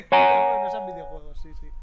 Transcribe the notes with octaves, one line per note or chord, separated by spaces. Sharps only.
C#5 F#5 G#5 A#5